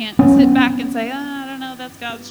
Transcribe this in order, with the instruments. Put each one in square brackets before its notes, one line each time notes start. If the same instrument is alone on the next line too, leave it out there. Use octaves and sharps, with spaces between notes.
[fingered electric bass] B3 C#4